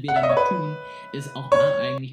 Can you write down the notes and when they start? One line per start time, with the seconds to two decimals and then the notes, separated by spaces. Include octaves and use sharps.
0.08 F#5
0.16 E5
0.23 D#5
0.29 C#5
0.37 B4
1.52 C#5